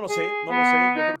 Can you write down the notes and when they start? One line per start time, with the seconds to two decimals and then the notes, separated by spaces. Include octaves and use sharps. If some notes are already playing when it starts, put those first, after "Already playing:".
0.09 G#4
0.50 B3
0.96 D#4